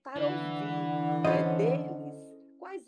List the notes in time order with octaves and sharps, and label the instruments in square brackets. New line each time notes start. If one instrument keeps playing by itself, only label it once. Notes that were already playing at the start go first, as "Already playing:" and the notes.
[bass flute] D3 [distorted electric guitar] E3
[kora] C#4 E4 C5 [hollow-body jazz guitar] A4 D#5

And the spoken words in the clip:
para ouvir não é, deles quais